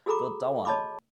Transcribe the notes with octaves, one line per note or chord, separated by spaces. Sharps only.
F#4 G#4 A4 A#5 B5 D6
C#5 D#5 A5 B5 C6 D6